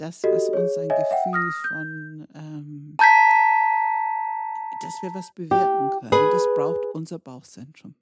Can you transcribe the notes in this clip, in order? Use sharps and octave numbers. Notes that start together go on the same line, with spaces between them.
F#4 G4 A4 D#5
G#4 C#5
C#5 D#5 E5 G#5
E5 F#5 G5
D#6 F6 A#6
G6
A5 A#5 G6 G#6 B6
G4
G#4 B4